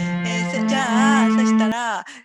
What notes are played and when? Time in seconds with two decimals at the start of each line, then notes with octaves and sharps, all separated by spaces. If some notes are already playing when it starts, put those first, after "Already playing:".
Already playing: F3
0.55 A3
0.87 A3